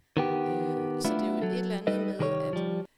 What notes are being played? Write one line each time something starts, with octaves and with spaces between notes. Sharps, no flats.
D#3 B3 G4
A3 B3 D4 E4 F4
F#3 A4
G3 D#4 A4 B4 D#5
C2 D#3 G3 A#4 C#5
F3 G3